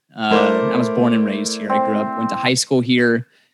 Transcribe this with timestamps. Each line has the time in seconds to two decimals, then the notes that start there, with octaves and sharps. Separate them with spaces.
0.31 A3 E4 A#4 C5 D5
1.70 C4